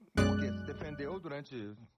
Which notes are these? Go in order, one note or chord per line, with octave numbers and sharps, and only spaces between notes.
B1 F#2 G#3 D5 F#6